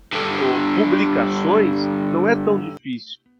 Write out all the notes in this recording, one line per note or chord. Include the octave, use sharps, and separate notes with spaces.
G2 D3